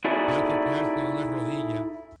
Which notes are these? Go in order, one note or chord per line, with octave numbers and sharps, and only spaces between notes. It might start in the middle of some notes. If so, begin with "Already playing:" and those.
D#4 E4 F#4 G#4 A4 D5